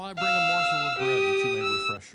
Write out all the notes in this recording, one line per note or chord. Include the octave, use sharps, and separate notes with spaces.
F5 E6
G4 D#6
E6